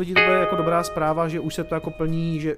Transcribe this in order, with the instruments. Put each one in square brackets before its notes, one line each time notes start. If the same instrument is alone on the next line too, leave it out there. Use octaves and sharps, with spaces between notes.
[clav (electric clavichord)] F#4 G#4 [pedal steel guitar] D#5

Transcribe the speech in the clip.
lidí to bude jako dobrá zpráva, že už se to jako plní, že,